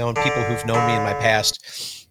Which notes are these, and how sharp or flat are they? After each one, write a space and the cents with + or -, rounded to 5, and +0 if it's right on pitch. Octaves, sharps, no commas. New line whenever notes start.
D3 +0
D3 -40